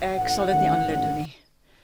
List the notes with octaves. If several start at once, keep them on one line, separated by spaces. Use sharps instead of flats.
A1 A2 E3 F#5
D#2 D#3 A3 C#4
A1 G#2 D#3 G#3 C#4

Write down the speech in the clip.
ek sal dit nie aan hulle doen nie.